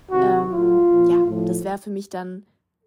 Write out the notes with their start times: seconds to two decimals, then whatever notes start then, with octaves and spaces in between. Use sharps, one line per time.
0.11 C3 D#3 F#3 F#4
0.50 A2 F#3 F4
0.88 A#2 F3
1.26 A2 F3